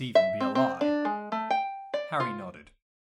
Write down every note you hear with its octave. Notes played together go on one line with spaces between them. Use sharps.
E5
C4
C4
D4
G#3
A3
G5
D5
F4